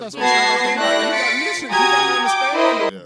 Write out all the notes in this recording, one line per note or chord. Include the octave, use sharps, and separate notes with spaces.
B3 F#4 A5 G#6 A#6 C7
A3 E4 G4 D5 F#6 A#6
F4 A6 B6 C#7 D7
F#4 G4 G#5 A#5 D#6 G#6
G5 D6
E4 A#4 C5 D#5